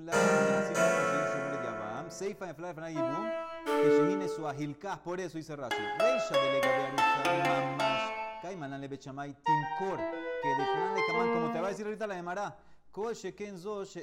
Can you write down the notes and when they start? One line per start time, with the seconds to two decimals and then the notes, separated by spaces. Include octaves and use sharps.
0.12 D#3 F3 G3 G#3 D4 G4
0.75 E3 F3 A3 B3 C#4
2.96 E4
3.67 D4 A4
5.71 G#4
6.00 E5
6.34 C#5
6.63 C4
6.98 A4
7.25 F3
7.45 C4
7.80 A3
9.46 A#5
9.62 G5
9.97 E4
10.12 B4
10.43 A#5
10.59 G4
10.76 A4
10.97 C6
11.13 A#3